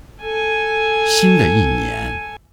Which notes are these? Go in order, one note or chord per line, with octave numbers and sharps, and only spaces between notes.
A4 G#5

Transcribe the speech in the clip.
《新的一年